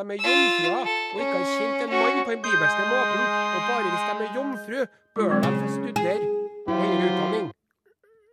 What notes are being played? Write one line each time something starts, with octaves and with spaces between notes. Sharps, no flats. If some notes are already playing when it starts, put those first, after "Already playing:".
F4 E6
A4
C#4
C#4 F#4
G#3 C6 D#6 G6
G#3 F4
F#3 G#3 C4
C#3
G#4
F#3 E4 F4 G4 C5